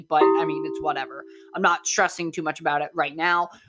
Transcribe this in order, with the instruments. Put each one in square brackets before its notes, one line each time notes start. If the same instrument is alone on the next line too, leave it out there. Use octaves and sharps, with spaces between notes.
[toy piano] E4 G4 C6 D#6